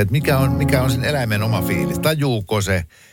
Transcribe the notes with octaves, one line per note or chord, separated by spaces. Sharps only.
E2 C#3 F3 C#4
A#2 F3 C#4